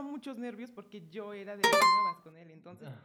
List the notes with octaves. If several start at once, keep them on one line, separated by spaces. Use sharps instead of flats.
A#4
D5
C6